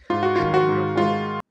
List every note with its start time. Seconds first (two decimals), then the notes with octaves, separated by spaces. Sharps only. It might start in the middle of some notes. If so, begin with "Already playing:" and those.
0.10 G#2 F4
0.23 F#4
0.36 D#3 F4
0.54 F#4
0.69 G#2
0.97 G#3 F4